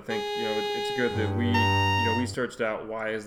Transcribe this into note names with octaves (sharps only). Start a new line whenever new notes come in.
G#4
G2
A#5